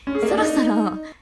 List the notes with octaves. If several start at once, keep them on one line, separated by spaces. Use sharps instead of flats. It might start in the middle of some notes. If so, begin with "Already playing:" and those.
C#4
G#4
A#3
D4
D#4